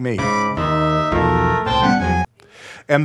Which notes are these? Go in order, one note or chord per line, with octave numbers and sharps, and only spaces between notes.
G#2 C#3 B5 D6
D#2 D#4 E5
B1 E2 F3 A3 A#4
C2 A2 C5 G5 A5
G3 B3 C#4 F#5
E2 F3 F#3 G#5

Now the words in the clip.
me. And